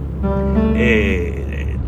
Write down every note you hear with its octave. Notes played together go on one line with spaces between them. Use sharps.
G3
A3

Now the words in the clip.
eh,